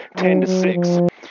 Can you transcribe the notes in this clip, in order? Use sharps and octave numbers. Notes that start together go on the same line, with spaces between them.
F#3
F#3
F3